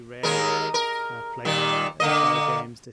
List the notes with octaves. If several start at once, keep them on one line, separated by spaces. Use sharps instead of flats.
D#2 G#3 A#4
A#4
A#2 D#3 G3
D3 A#3 D#5